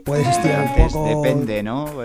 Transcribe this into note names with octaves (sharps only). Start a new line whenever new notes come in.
B3
F4
F#3
C#4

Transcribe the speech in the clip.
Puedes estirar un antes poco. depende, ¿no?